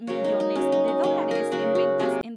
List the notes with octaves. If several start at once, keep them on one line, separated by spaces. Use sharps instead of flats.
C#3 F#3 A#3 C#5
D#4
D#4
C#3 F#3 A#3 C#4
D#4
C#4
C#3 F#3 A#3 D#4
G#4 A#4
C#3 F#3 A#3 F#4
F#4
C3 F#3 A#3 G#4